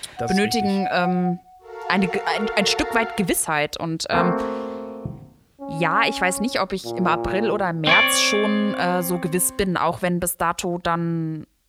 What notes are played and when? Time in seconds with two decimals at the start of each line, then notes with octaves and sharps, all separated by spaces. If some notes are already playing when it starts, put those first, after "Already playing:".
0.18 F#5
1.58 F#4 A4 A#4 F5
4.13 A3 A#3 C4 F#4
5.60 C#4
6.85 A#2
7.87 C4 C#5 D5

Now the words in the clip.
Das benötigen ähm, eine, ein, ein Stück weit Gewissheit. Und ähm, ja, ich weiß nicht, ob ich im April oder im März schon äh, so gewiss bin, auch wenn bis dato dann